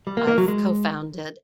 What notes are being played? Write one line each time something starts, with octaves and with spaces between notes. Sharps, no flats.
G3
A#3
A#3
F#3
G#3